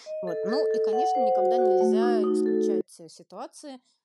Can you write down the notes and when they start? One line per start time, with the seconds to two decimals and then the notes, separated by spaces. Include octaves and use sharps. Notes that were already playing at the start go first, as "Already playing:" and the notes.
0.06 D#5
0.27 A4
0.49 A4
0.71 A4
0.93 F#5
1.15 C5
1.36 F#4
1.58 F#4
1.81 A3
2.02 D#4
2.24 D#4
2.46 A4